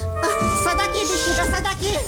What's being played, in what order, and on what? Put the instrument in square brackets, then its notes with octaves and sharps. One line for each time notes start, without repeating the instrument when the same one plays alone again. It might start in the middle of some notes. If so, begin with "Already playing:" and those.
Already playing: [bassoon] A3
[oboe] D#5
[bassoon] A3 [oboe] D5
[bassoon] G3
G3
F3
D#3
[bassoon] D#3 [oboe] C5
[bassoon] C3
A#2